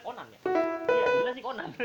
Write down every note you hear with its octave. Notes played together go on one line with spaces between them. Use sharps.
F#4
E4
B4
B4